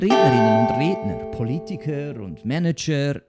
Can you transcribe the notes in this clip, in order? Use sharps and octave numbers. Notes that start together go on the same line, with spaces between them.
A3 G4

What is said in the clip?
Rednerinnen und Redner, Politiker und Manager